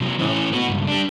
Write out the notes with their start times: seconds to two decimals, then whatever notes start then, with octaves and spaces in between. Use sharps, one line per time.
0.01 C3 F#3
0.18 E3 C#4
0.52 B3 F#4
0.68 C#2 G2
0.87 G3 D4